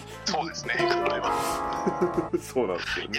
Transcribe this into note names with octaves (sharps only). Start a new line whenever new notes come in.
E4 F4 B4 B5
G#3 D4 D5
E2 A#3 C4 C#4 E4 G#4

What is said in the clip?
そうですね、これは。そうなんですよね。